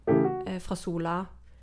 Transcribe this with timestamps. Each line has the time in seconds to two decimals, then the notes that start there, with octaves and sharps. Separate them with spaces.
0.07 C#3 E3 A3 G4
0.24 F#4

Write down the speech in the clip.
eh, fra sola